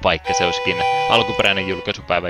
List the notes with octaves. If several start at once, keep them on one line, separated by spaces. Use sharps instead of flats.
B4 G5
G5